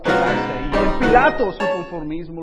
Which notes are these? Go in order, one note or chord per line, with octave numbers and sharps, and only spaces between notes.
F#3 B3 C4 F4 F#4
G#2 B2
F2 G3 D#4
G#2 D#3 E3 B3 F#4
D#5
C#5 A5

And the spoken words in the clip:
quedarse ahí. En Pilato su conformismo